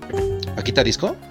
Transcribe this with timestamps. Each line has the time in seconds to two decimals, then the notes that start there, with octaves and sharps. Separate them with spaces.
0.13 F#2 G4
0.30 F#2
0.48 F#2
0.65 F#2